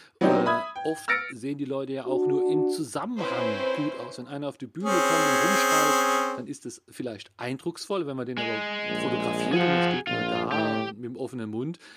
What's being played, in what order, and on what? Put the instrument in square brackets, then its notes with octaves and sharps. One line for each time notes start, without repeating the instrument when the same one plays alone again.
[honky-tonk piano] F#3 B3 C4 D4 D#4 G4
E5 B5 D#6 G#6
G5
E6 F6 A6 A#6 C#7 D7
[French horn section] D4 F#4
[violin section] C4 C#4 E4 B4 C5
[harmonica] C4 C#4 G#4
[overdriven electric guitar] G#3
[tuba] A#1
[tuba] F3 [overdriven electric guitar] G#4 F#5
[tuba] A#1 [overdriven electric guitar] F4
[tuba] A2 [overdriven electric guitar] G4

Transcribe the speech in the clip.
Äh, oft sehen die Leute ja auch nur im Zusammenhang gut aus. Wenn einer auf die Bühne kommt und rumschreit, dann ist es vielleicht eindrucksvoll. Wenn man den aber fotografiert und er steht nur da und mit dem offenen Mund,